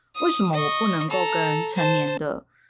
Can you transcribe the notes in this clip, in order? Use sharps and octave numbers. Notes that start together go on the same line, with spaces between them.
D#6
D#5 C#6
A4 A#5
C5 A5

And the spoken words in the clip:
为什么我不能够跟成年的